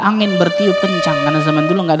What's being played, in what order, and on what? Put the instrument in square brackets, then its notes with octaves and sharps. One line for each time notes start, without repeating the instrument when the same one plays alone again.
[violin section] D5
[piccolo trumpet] D#5